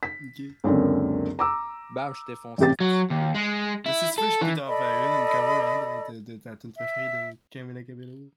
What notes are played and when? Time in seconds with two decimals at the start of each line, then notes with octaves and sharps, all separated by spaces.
0.03 B6
0.64 C#2 F#2 D3 A#3 C4
1.39 A#5 D6 E6
2.58 A1 C3 G4 A6
2.80 F#3
3.10 D#2
3.35 G#3
3.86 E4
4.18 A4
4.41 E3
4.67 A4 D5 D#5 B5
6.77 E5